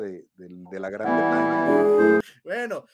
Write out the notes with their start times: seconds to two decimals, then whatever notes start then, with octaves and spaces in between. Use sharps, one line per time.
1.04 E3 G3 B3 E4 F#5
1.66 G#3 D4 F#4 G#4
1.98 F#2 A3 E4 C5